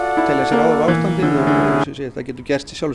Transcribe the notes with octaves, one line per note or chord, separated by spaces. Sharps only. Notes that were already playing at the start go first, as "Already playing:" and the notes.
Already playing: F4 F#4 A4 D5 F#5
E4
A#3
E3
D3 A3 C#4 E4 G#4
D3